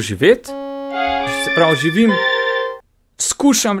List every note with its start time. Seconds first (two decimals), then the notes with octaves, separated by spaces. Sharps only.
0.48 C#4
0.94 G#4 F5 F#5
1.26 D6 A6
2.09 G4 A#4 C5 A6